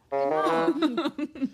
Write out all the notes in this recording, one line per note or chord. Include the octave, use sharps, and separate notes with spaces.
C#3
D#3
D#3
E3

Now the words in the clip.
Genau.